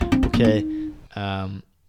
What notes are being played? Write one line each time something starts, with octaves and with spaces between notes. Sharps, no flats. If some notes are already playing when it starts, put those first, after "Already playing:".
F4
C4
F4
A#3
D#4